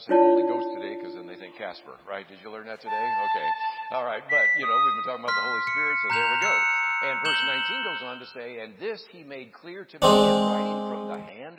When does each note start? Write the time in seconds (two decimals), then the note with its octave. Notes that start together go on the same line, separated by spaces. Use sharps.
0.09 D4 E4 F4 C#5 D5 A5
2.86 A5
4.29 B6
4.62 D#6
5.28 C6 F6 B6
5.67 C#7
6.10 A#5 F#6 G6 E7 F7
6.42 E6 F#6 C#7
7.25 G6 E7 F#7 G7
10.02 G#3 C4 D4